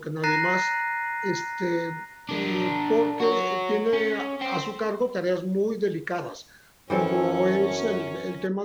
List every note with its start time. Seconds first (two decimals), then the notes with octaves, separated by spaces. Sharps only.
0.24 A#5 F#6 A6 A#6 C7 D#7
2.29 D4 A#4
3.20 F#4 C#5
3.93 C#4
4.41 C5 G5
6.90 F#2 E3 C4 C#4 A4